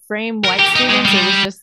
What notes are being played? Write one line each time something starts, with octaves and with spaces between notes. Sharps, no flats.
A#4
G4
D#4
G#3
G3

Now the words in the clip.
frame white students, or was just